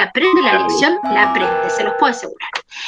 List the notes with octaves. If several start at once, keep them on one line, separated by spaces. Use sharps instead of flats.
C6 D6 D#6
G#5
C4 E5 G#5 E6
A#5 D6
A#4 B4 G5 A5 F#6 G#6